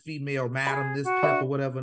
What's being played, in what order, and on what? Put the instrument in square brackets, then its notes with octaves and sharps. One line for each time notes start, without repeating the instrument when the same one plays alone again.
[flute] G#4 [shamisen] B5
[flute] F#4
[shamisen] D4 B4 E5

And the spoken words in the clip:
female madam, this pimp, or whatever.